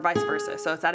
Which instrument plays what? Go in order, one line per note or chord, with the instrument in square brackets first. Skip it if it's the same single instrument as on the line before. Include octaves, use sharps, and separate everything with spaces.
[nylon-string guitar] G#4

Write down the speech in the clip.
vice versa. So it's at